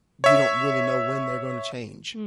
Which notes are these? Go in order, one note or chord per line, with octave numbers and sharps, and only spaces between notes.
C#5 E5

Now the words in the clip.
you don't really know when they're going to change.